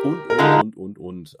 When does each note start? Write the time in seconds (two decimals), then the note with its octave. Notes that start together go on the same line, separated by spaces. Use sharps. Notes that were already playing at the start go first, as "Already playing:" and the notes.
Already playing: G4 A#4
0.30 A#4
0.38 D3 G#3 D#4 F4 G#4